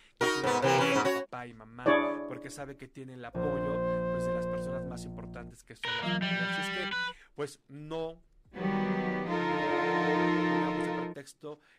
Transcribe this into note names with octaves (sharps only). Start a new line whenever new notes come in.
D#4 F#4 A#4
G#2 B3
C3 E3 A#3
E3 C#4
G#2 C#4
F#4 C#5
D4 E4 G#4 C#5 D5
A#1 C5
A#4 B4
E3 F#3 A#3 F4
F3 G3
B4
D#3 F#3 G3 B3 G4
F3 D#4 F4 A4 A#4